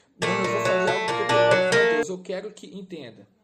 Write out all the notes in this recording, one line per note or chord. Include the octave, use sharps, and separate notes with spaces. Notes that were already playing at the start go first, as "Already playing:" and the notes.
A#2 A3
A#2
F#3
A3
A#2 A#3
A#2 D4
F#3
A3 A#3